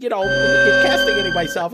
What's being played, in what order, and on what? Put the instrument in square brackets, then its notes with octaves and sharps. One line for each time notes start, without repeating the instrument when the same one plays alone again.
[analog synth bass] F1 [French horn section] C3 C#5 [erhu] G6